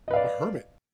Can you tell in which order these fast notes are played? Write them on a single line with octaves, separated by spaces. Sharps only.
D#5 B4 F5 D5